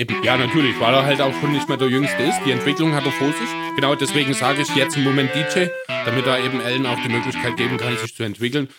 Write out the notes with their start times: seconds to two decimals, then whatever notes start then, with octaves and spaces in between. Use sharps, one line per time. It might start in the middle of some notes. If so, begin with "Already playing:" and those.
0.09 G2 F#4
0.23 F#2
0.27 E4
0.34 F#2
0.43 G2 E4
0.59 E2 F#4
0.74 F#4
0.82 E4
0.91 F#4
1.08 D4
1.19 E4
1.31 E4
1.42 E4
1.55 D4
1.67 E4
1.78 G4
1.91 G4
2.03 F#2 D5 E5
2.27 F#5
2.40 G4
2.51 A4
2.67 F#4
2.83 E4
2.99 E3 E4
4.08 G3
4.20 A3
4.32 A3
4.44 G3 F#4
4.56 E4
4.68 E3 D4
4.80 E4
4.93 D3
5.04 G4
5.16 A4
5.28 C5
5.89 B2 E5
6.05 D5
6.21 B4
6.37 G4
6.53 G4
6.69 E4
6.85 A2 D4
6.97 B2
7.09 G2 D4
7.21 F#2
7.33 E2 D4
7.46 E4
7.58 F#2 G4
7.69 A4
7.82 A2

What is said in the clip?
eben, ja, natürlich, weil er halt auch schon nicht mehr der Jüngste ist. Die Entwicklung hat er vor sich. Genau deswegen sage ich jetzt im Moment DJ, damit er eben Allen auch die Möglichkeit geben kann, sich zu entwickeln.